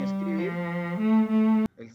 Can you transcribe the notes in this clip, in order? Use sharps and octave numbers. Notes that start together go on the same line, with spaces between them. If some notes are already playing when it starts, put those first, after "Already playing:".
Already playing: G3
F3
A3
A3